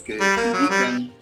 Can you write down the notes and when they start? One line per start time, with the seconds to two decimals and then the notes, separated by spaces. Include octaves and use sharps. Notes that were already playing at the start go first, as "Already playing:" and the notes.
0.20 G3
0.37 A#3
0.53 F#3
0.70 G3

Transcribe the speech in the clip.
que indican